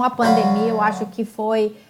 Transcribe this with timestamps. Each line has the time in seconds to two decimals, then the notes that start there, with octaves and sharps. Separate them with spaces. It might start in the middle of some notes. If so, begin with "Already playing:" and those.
0.22 D3 F#3 F#4 B4 F5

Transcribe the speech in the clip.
a pandemia, eu acho que foi